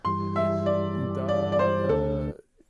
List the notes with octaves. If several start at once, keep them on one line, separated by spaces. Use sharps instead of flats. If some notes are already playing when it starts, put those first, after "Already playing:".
G2 E3 G3 C6
E5
D5
D5
D5
C5
D2 D3 A3 A4